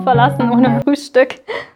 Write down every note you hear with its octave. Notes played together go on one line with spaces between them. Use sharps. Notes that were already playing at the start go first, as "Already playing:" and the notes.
Already playing: F#3
C#3
A#3
C#3